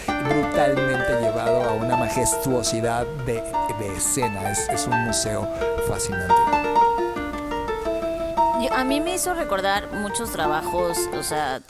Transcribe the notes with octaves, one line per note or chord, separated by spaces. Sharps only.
D4 G5
A4
F5
D4
D5
D4
G4 C5
G4
D5
A#4
E5
E4
A#4 E5
G5
A#4 A5
E4
A5
E4
E4 A5
A#4
E4
E4
A#4
A#4
A#4
E4
D4 A#5
D4
D4
D4
A4 A5
A4
G5
A4
F5
D4
G4 A5
E4
E4
E4
A#4
A#4
A#4
G4
A#4 A#5
D4
A5
A#4
A#5
A#4
F4
D4
D4
A#4
A4
E4
E4
E4
E4 A#5
E4
A4 A5
E4
D4
D4
D4
D4
D4
G4
A#4
D4
F4 A5
F4
A5
A4
A5
F4
F4 G5
A4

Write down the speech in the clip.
brutalmente llevado a una majestuosidad de, escena. Es, es un museo fascinante a mí me hizo recordar muchos trabajos, o sea,